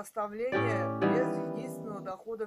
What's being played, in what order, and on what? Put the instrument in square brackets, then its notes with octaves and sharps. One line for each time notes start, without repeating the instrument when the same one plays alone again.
[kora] A2 C#4 G4 D5
D#3 E3 G3 B3